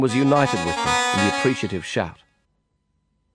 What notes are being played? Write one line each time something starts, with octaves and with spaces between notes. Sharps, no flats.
B3
B3
C#4
B3
C#4
C#4
A#3
B3
C#4
C#4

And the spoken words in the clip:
was united with them in the appreciative shout.